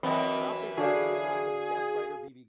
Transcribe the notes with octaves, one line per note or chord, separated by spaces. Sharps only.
F#2 E3 B3 C4 D#5 B5
D3 D4 F#4 G#4 F5